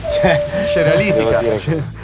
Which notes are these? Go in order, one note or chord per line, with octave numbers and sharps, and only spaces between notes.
E5
D5
D5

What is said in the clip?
cioè, Cerealitica. dire cioè, che